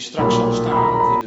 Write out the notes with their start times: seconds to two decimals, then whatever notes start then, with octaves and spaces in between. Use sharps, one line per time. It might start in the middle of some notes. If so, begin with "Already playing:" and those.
0.18 B1 A#2 G3 B5
0.71 B5
0.77 A#5
0.88 A#5
1.00 B5